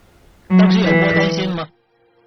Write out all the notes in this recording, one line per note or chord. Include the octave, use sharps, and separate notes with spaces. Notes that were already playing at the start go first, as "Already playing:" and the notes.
F#3
E3